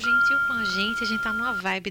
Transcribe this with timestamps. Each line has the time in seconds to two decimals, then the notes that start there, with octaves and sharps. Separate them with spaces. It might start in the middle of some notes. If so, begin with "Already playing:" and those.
0.04 F6
0.70 F6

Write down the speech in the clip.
gentil com a gente, a gente está numa vibe